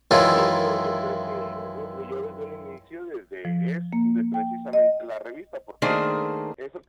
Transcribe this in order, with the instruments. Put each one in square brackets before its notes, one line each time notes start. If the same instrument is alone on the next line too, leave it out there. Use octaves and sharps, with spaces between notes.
[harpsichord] F#2 D#3 E3 G#3 E4 F4
[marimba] F3
A#3
G5
D#5
[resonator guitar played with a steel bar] D#3 A3 A#3 D4 G#4 C5